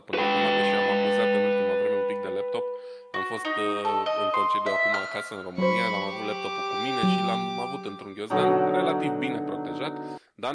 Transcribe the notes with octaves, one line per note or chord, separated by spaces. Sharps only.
B4 G5
F#4
D#4
A4
D#5
C6
E5
F6
F#3 C5 B5 C#6
G4 D6
F#3
B2 D3 F#3 D#4